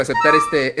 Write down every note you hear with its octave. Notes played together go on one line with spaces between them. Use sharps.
A#5
E6
D6